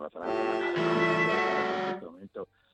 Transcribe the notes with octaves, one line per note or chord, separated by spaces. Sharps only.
A2 F4 G4 E5
E3 G3 A3 E5
G3 F#4